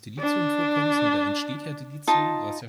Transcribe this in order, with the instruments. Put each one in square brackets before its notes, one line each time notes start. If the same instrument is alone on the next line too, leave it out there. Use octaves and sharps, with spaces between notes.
[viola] D4
[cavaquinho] D#4 F4 A5